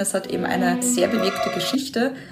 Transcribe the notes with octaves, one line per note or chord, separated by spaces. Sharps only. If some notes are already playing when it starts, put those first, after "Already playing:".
B3
C#5 E5 F5 D6 B6